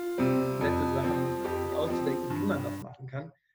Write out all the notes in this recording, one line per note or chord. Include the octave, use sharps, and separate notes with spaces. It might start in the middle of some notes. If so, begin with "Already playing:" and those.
Already playing: F4
C3 G3 C4
F2
F3 C4
F2 G4
F3 C4
G2